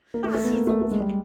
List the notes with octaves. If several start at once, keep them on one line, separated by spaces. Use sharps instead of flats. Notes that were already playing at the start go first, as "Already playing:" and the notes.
A#3
A3
A3
B3
A#3
A3
A3
G#3
G3